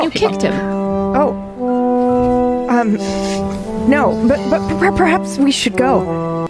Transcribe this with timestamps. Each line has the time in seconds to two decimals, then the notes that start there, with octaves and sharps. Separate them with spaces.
0.21 G3
1.59 B3
2.96 G3
3.65 A3
4.34 G3
5.71 F#3
6.05 E3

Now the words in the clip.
Oh. you kicked him? Oh. Um, no, but but per- perhaps we should go.